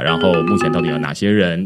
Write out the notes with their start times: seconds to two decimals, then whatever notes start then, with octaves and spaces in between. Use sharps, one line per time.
0.07 B3 G#4
0.21 G#4
0.34 B3 F4
0.48 F4
0.61 B3 F#4
0.79 F#4
0.87 B3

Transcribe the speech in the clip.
然后目前到底有哪些人？